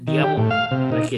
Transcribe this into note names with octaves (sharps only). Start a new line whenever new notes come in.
D#3
G4
A2
F5
C3
D#4